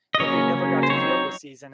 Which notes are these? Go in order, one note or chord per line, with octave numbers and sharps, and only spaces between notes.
D#5
C#3 F#3 A#3 C#4 C#5
C#3 F#3 A#3 C#4
C5
F#3 C4 D#4 C#5